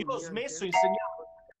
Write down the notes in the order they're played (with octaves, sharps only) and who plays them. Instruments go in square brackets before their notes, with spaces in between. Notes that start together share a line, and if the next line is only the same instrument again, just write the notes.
[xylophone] E5 F#5 A#5 C7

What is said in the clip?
Io ho smesso, di insegnare